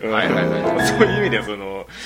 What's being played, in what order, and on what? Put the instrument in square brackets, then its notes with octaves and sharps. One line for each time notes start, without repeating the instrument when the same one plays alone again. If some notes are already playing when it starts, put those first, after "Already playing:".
[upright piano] E3 G3 G#3 A#3 C4 D4
E4 F4 G#4 A4 B4 E5
C#2 A#2 F#5 G#6 A6
C2 G#3